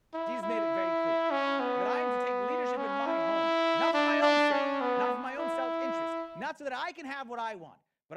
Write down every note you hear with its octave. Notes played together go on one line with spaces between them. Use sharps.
E4
E4
C#4
B3
C#4
E4
D4
D4
C#4
B3
E4